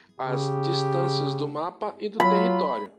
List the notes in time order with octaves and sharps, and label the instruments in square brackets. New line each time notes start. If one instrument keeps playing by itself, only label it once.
[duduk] C#3 [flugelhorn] G4
[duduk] F#3 [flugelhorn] F4 [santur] B5